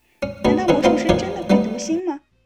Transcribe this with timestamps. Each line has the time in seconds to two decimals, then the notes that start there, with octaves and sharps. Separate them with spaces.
0.23 C#4
0.45 D2 B3 D#4 G#4
0.68 D3 E3 C4 C#4 D#4 G#4
0.84 A3 B3 C4 D#4 F4 C5
1.09 D#3 F3 D4 D#4 G4 C#5
1.50 G3 A3 B3 D#4